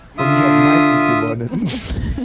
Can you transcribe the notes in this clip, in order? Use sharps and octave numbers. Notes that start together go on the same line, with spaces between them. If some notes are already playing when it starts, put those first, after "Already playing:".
D3 F4 E5 D#6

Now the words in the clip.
Und ich habe meistens gewonnen.